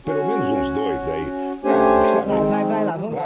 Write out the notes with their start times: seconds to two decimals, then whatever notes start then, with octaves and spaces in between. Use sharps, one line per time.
0.06 C#4 F#4
1.64 A3 C#4 D4 G4 C5 G#5
2.26 D#3 G#3 C4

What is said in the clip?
Pelo menos uns dois aí. Ah, sabe? Vai, vai, vai lá, vamos lá.